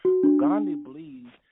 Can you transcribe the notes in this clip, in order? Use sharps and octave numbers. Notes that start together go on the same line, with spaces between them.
F#4
D4
D4